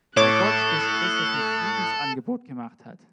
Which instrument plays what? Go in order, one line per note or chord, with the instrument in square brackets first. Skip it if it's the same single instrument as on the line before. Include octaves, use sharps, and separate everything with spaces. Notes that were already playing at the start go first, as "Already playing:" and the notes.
[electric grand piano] A2 [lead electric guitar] A4 [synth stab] C#5 D6 [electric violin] F#6